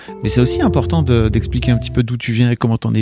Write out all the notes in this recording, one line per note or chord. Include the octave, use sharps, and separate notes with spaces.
G3 A4
C2 A4
C3 F4
F2
G3
F2
C3
C2
G3
C2
B2 E4